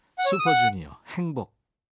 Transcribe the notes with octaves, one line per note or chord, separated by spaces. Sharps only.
F#5
C#5
E6
D#6
F#5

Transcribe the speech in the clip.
슈퍼주니어, 행복.